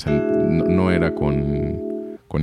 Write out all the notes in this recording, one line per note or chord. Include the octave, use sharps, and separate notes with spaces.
A3 D4 E4 F#4 G#4 E5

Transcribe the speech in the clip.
sea, no, no era con, con